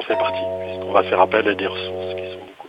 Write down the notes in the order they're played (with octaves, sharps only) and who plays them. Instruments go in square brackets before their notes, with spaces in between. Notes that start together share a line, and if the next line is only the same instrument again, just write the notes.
[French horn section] F#2 [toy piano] E5 A#5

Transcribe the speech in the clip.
fait partie, puisqu'on va faire appel à des ressources qui sont beaucoup